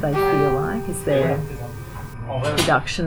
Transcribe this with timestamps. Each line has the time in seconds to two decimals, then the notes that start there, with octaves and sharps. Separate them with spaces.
0.14 G4
1.10 G#4